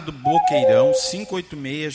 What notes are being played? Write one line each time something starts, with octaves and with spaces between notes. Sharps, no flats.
F#5
G#5
F#5
D5
C5